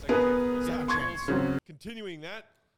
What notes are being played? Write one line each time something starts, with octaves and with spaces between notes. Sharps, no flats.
B3 G#4 A#4 B4
C6 C#6 G#6
C#3 F#3 C4